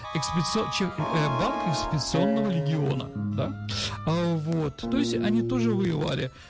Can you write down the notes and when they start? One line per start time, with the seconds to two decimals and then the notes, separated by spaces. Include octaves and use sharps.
0.04 D#5 G#5 B5 C#6 D6
0.81 F5
0.99 A3 A#3 C#4 D#4 F4 G#5
2.14 C#3
3.15 G#2
4.83 A#2